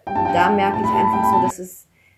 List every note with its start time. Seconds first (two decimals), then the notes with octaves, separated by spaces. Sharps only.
0.07 G5
0.15 G2 A5
0.19 F3
0.25 G5
0.36 A5
0.74 A2 G3 A5
0.84 B5
0.93 A5
1.03 B5
1.13 G5
1.23 B5
1.33 B2 A5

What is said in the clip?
da merke ich einfach so, dass es